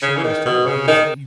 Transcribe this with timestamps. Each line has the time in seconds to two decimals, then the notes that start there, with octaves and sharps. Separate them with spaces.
0.02 C#3
0.17 E3
0.24 D#3
0.46 B2
0.66 C#3
0.87 D#3